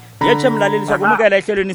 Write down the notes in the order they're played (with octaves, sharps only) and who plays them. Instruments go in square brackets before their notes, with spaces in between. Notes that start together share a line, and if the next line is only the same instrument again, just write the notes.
[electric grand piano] D3 A#5 B5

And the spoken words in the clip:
Yetshe mlaleli sokumukela ehlelweni.